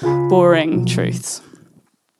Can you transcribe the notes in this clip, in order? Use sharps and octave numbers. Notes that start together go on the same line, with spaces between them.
C#3 F4 G#4 B5
B2 F3 F#3